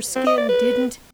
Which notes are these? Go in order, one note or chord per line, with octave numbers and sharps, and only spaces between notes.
C4
D#5
D5
B4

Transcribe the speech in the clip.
skin didn't